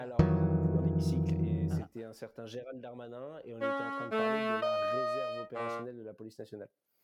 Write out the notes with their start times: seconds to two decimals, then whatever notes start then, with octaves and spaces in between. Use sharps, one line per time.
0.19 F2 D#3 E3 F#3
3.61 C#4
4.12 A3
4.61 D#5
5.55 A#2